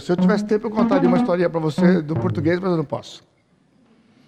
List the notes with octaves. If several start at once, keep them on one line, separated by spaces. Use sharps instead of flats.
F#3
G#3
A#3
C#4
B3
B3
F#3
A#2
G#2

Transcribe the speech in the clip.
Se eu tivesse tempo, eu contaria uma historinha para você do português, mas eu não posso.